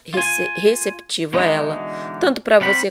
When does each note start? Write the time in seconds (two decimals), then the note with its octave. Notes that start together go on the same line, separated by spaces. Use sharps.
0.14 F4 G#5
1.33 B2 D3 E3 G#3 D#4
2.61 G3 C4 F#5 B5